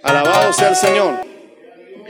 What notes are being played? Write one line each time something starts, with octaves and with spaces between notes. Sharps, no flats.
D#3 A#4
F4
F#3 A#3
F4
E3 F#4
G#3 C#4